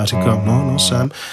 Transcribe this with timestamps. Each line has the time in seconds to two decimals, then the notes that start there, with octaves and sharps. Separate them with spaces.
0.11 F#2
0.43 F#2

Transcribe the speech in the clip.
A říkám, no, no, jsem.